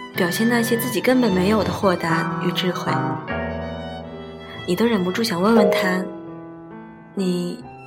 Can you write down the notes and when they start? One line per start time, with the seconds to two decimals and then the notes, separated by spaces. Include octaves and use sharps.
0.16 C#3 F#3 G#3 A6
1.14 E3
1.31 F2 D#3
1.59 F2 G#2 D3
2.10 E3 F#3
2.87 C3 D#3 F#3
3.28 E2 A#3 A#4 C#5
5.55 G#4 A#4 C5 D#5 F5 G#5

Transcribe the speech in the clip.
表现那些自己根本没有的豁达与智慧，你都忍不住想问问他：“你